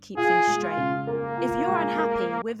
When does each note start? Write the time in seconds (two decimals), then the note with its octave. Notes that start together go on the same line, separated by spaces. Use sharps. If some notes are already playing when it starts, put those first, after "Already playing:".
0.17 F4 G#4
0.47 G#3
0.62 F4
0.77 C#3
1.07 A#3 A#4
1.37 F4
1.68 G#3
1.98 A#4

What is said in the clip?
keep things straight. If you're unhappy with